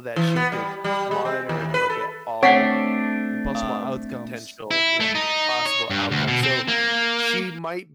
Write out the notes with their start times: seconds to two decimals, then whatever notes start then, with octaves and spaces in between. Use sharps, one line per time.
0.16 E3
0.36 B3
0.52 G3
0.84 G3
1.11 G#3
1.25 C4
1.49 D#2
1.74 B4
1.90 A4
2.43 A3 C4 D4 C#5 F#5 B6 C7
4.71 E4
5.00 A3
5.15 D#4
5.66 C#5
5.90 G2
6.11 D2
6.28 B2
6.43 C4
6.68 A#3